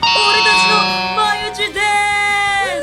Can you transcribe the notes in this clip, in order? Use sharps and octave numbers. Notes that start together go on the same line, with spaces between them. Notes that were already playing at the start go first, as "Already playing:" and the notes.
F#5 A#5